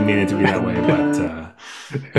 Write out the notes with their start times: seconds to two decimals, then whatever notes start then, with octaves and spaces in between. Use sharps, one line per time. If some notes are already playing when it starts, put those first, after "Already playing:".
Already playing: D4
0.11 F3
0.33 F3
0.55 A#2
0.75 F2 D4
0.83 D#4
0.91 D4
0.97 D3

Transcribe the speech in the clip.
mean it to be that way, but uh,